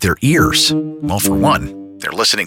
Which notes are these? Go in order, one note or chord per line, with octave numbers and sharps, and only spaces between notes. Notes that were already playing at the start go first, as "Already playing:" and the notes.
D#3
D#3
D3
G2